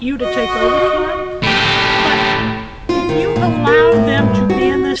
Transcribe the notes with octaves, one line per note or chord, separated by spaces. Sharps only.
F#4 D#5
A2 G4
F4
D#3
A#2
A#4
A2
G2
F#4
F#4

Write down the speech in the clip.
you to take over for them. But if you allow them to be in this